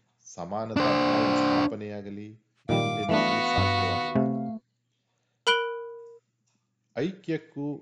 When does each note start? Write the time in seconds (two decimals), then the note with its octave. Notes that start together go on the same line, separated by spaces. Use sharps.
0.77 D4 C5
2.69 A#2 D#3 G3 F5 D6
3.09 E3 A3 B3 D4 F#4
3.58 G2
4.15 C3 A3
5.47 A#4 B5 F#6 D7 G7